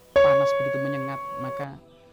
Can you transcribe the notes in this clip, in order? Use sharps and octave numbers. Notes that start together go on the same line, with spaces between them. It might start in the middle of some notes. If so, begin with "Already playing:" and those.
C#5